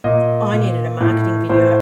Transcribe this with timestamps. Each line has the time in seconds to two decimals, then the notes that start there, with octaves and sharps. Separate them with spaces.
0.04 A#2 D#5
0.52 A#2
1.01 A2
1.49 A2 C5